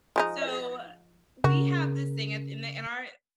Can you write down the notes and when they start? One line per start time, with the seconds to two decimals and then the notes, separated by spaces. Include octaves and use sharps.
0.16 F3 G#3 D#4
1.44 C#3 F#4 A#4